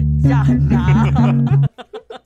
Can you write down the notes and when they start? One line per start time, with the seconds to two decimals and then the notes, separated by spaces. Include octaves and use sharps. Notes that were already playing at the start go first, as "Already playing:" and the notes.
Already playing: D2
0.24 C#3 C#4
0.48 B3
0.55 D2
0.71 A#3
0.87 C#3
0.95 A3
1.18 C#3 A#3
1.51 C#3